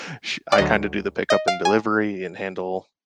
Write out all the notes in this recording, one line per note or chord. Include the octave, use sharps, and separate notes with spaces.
D5
D2 D3 F#3 D#5
D#5
F5
G#5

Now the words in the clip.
she, I kind of do the pickup and delivery and handle